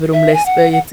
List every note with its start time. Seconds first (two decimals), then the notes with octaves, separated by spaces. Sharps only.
0.13 E5
0.34 G#5
0.46 F#5
0.73 F#5